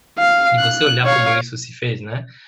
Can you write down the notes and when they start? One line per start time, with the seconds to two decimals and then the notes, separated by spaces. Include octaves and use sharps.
0.19 F5
0.59 F#6
1.05 C#5 F5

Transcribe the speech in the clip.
E você olhar como isso se fez, né?